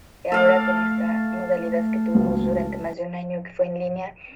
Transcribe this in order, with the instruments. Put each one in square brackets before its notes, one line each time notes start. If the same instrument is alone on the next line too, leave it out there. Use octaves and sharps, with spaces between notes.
[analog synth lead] A3 [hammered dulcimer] A4 F5 D6
[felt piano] C#2 F#3